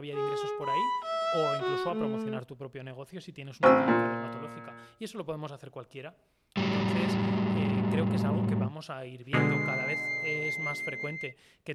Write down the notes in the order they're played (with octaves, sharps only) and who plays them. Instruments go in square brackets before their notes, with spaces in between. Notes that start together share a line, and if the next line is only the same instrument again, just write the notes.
[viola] G#4
B5
E5
F#4
A3
[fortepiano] A1 C4 E6 [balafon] C5 C#6
[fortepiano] A#2
[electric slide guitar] A2 F#3 G3
[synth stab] B2 D3 G#3 [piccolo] C7